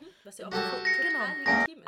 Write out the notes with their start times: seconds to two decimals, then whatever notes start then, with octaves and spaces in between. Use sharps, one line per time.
0.52 F#4 G4 A4
0.85 A#6 C#7
1.46 E2 A#2 C#4 G#5 A#6